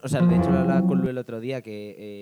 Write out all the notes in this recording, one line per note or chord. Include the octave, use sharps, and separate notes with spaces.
F3
E2
F2
F#3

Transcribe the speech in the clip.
O sea, de hecho lo hablaba con Lu el otro día, que,